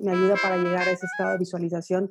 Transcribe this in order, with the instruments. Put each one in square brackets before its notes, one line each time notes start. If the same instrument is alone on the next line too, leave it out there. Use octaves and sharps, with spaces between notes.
[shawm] E4
[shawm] E4 [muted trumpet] C5
[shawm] E4
E4
[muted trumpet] C5 [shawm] C#5
[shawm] F#5
G#5
F#5